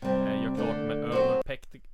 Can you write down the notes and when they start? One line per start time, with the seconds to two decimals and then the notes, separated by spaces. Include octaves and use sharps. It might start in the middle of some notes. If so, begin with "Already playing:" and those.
0.02 C3 G3 C4
0.57 D3 A3 D4
1.12 F#3 C4 F#4 C5